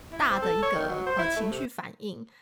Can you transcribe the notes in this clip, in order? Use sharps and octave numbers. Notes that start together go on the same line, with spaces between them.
E4
C4
A4
C#5
D#3
F#3
C5
E4
A3
C3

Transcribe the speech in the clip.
大的一个呃情绪反应，